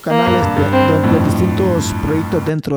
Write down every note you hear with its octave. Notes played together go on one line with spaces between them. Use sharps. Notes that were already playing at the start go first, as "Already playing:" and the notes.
A#3
G2
G2
G2
C4
F2 A2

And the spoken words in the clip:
canales, de, los distintos proyectos dentro